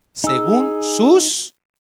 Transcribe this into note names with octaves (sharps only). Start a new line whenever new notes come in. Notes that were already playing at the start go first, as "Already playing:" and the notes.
D#4 G#4 G#5 E6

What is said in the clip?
según sus